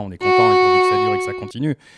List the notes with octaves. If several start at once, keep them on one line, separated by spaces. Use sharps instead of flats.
F#4